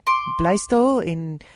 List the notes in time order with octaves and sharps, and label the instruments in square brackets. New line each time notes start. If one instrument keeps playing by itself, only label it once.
[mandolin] C6 D6